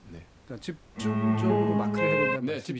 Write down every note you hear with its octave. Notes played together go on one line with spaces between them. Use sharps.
A2 A3
G#3
C5